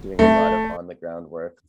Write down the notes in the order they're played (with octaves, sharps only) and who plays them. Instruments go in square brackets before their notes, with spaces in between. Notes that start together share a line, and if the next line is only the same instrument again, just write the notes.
[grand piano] A3